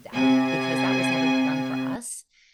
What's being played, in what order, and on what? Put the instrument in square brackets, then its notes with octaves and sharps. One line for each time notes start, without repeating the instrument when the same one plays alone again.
[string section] C3 G#5